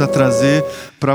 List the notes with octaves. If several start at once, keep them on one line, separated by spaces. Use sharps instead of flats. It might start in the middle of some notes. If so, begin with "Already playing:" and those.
Already playing: E2 B2 G3 C#5